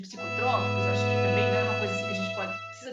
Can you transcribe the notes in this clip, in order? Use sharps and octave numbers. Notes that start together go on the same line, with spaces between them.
G#2 B3 E5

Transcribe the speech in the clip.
psicotrópicos, eu acho que também não é uma coisa assim que a gente pode precisa